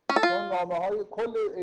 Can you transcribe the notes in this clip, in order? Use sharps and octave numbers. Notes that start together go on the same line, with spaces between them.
C#4
A4
F4